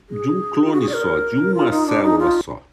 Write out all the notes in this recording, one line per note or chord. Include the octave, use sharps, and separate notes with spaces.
G#4
F4
F#4
G#4
D5
A#4
F4
D#4
D4
D#4
F4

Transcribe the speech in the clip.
de um clone só, de uma célula só